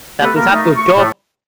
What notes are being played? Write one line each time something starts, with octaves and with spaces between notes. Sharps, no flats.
A3 B3 G4 A4 B4
B2 A#3 A#4
A3 D#4
C#6
A2 A3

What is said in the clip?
Satu-satu job